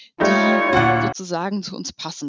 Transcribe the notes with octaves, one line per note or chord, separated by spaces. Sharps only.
G3 A3 D#4 F4 C#5
D2 A#2 F#4 F#5